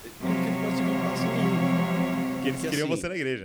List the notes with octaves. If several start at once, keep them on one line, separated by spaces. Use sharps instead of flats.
C3 F3 F#3 G#3 C#5 F5